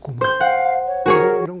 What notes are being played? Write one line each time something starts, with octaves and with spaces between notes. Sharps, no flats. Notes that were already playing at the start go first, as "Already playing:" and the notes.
C5 G6
F5 F#5
C#5
F#4 G#4 A#4 C#5